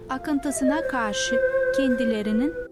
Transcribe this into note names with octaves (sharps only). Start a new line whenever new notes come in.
F5
E5
D#5
C#5
C5
C5
C5
B4